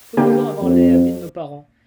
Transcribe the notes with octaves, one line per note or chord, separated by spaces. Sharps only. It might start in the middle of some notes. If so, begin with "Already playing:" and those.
D3 A#3 G4
F2